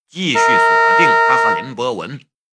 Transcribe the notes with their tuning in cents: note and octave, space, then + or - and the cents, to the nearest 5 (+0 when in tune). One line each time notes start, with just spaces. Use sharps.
A#4 -15 E5 -35